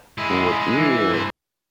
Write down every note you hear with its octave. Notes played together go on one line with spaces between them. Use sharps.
G#3 E4
G#3
E3
G2 C5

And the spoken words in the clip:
Вот. И